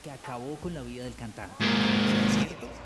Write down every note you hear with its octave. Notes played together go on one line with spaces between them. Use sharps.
G#2 A#3